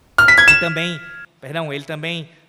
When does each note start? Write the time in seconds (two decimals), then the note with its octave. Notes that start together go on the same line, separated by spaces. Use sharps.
0.18 F6
0.28 B6
0.38 G#6
0.48 E7